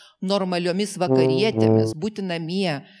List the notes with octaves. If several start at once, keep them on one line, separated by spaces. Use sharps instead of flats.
C3
A2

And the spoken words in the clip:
normaliomis vakarietėmis, būti namie